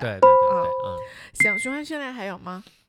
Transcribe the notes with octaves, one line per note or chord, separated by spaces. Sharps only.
C5 B5
C7